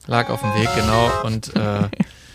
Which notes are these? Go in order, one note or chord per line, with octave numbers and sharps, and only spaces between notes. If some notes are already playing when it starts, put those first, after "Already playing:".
C#4 G5
C5 G#5
F#3 F5 E6
F#4
G#4 C5 E5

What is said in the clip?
Lag auf dem Weg, genau. Und äh,